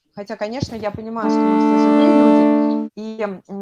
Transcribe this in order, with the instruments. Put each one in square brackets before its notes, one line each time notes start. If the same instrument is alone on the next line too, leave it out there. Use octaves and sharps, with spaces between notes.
[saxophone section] A3 D4